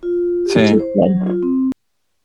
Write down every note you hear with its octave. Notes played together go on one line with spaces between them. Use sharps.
F4
G4
E4
C5
F#3
F4
C4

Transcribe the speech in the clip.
Sí.